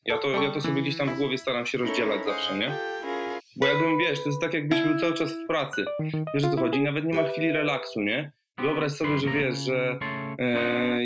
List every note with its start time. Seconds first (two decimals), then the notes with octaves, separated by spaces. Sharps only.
0.10 A4
0.34 G3 A4 C#6
0.64 E3
1.07 E4
1.82 C#4 D#4 E4 A4 A#4 C#5
2.26 G#4 C5 D#5 F5 F#5
2.64 F4 G4 A4 G5
3.03 C#4 E4 F4 G#4 A#4
3.62 B4
4.71 E4
5.73 F#6
5.87 D5
5.99 D#3
6.14 D#3
6.27 D#5
6.44 F4
6.57 E4
6.73 G#4
7.13 G4 B4 E5
8.58 B3 C4 G4
9.03 F#2 E3 G3 B4 B5 C6
9.23 E2 A2 C3 A#3 A#5
9.44 C#3
10.01 C#3 A3 C#5 A5 C6
10.54 C#4 D4 E4 C5 D#5 F#5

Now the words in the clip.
Ja to, ja to sobie gdzieś tam w głowie staram się rozdzielać zawsze, nie? Bo jakbym, wiesz, to jest tak jakbyś był cały czas w pracy. Wiesz o co chodzi? Nawet nie ma chwili relaksu, nie? Wyobraź sobie, że wiesz, że e,